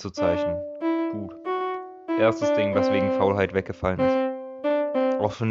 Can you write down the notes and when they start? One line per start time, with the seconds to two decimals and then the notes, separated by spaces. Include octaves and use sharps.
0.18 D4
0.82 E4
1.46 F#4
2.08 E4
2.41 D4
2.73 C4
3.99 C4
4.64 D4
4.95 C4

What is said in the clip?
zu zeichnen. Gut. Erstes Ding, was wegen Faulheit weggefallen ist. Auch schon